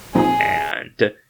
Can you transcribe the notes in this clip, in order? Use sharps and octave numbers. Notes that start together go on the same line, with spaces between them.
A#2 F3 C4 D#4 G#4